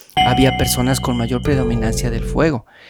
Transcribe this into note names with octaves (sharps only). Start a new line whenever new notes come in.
B1 C#3 F#5 C7 F#7 G7
F1 A#2 A4